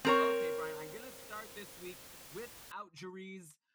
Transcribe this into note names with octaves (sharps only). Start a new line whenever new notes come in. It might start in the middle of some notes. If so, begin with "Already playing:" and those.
C4 A#4 C#5